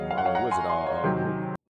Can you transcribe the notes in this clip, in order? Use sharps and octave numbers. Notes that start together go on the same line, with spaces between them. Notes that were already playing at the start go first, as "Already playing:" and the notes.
Already playing: C#3 F#3 C#5 D#5 F5 F#5
F5
F#5
C#5 F5
F#5 A#5
G#5 C6
G#5 C6
C#5
C3 D#3 F#3 C5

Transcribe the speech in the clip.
I mean, was it uh, uh Ruby?